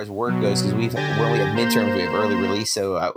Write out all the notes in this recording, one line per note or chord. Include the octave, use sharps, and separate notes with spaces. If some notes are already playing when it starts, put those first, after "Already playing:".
B2 F#3
D3 G4 G#5 G6 A6 A#6
A#3 C5 A#5 C6 G6 E7